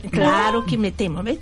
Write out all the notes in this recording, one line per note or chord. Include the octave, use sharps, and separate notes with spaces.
D4
D5
E4
A4
C5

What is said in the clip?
Claro que metemos, ¿ves?